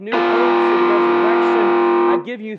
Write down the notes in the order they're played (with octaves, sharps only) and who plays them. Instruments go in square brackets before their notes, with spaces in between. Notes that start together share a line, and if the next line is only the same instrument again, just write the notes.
[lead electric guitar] B3 F4